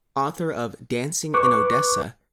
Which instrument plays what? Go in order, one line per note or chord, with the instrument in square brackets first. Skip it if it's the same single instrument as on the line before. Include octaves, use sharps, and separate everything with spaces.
[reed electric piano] B4 C#6 D6 F#6